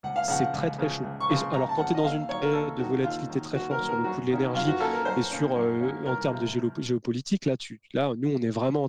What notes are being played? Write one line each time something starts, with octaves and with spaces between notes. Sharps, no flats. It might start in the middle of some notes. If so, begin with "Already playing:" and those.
C#2 F#5
F5
C#3 F3 F#5
C#2
C#3 F3
C#2
C#6
C#3 F3
C6
C#2 A#5
A5
C#3 F3 F#5
D#5
D#2 F5
D#3 F#3 C#5
A#4
D#2 A4
D#3 F#3 F#4
D#2 F4
D#3 F#3
D#2 F#4
A#4
D#3 F#3
A#4
F#2 F#4
D#3 A#3 C#4
F#2 F4
F#4
D#3 A#3 C#4 A4
A#4
F#2 C5
D#3 A#3 C#4
F#2
D#3 A#3 C#4
C2 A#4
C3 F3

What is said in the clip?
c'est très très chaud. Et alors quand tu es dans une période de volatilité très forte sur le coût de l'énergie et sur euh, en termes de géopolitique, là, tu, là, nous, on est vraiment en